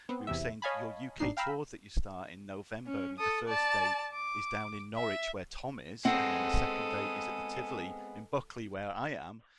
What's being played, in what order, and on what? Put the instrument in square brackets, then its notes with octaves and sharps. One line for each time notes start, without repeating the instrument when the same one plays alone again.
[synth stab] B3 C4
E2 C3 E3 E5
C#5 D#5 F5 G#5 A5 B5
G#1 A2 D4 D#4 C7
F5 G5 A#5 B5 E6
[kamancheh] C#4
A4 D#6
D5 A5
D6
E5
[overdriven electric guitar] G#3 B3 [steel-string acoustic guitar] C4 F#5 [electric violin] A4 D#6